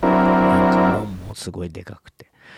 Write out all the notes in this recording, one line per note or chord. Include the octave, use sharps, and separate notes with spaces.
F#3 C4 D4 E4 A#4